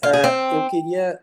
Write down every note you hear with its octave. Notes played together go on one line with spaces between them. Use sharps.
F4
G#4
C4